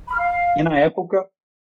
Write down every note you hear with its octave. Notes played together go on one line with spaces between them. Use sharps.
B5
F6
F5